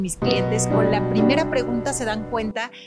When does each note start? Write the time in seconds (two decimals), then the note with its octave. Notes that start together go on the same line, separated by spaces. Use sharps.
0.22 B2 F#3 B3
0.70 B2 G3 D4
1.17 D3 G3 D4 F#4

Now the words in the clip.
mis clientes, con la primera pregunta se dan cuenta